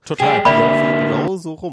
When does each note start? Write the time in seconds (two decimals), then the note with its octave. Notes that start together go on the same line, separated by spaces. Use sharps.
0.20 G3 G#4 G5
0.45 D3 A#3 D5 E5 B5